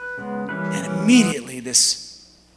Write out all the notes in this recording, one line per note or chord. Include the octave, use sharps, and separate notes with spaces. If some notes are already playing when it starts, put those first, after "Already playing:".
Already playing: B4
C#3 G#3 B3
E3 G3 A#3 C#4 B4
E3 G3 A#3 C#4
E3 G#3 B3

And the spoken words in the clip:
And immediately this,